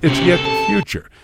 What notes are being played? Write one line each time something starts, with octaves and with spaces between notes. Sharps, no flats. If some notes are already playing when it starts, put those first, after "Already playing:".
C3 C#4 G4
A4
A5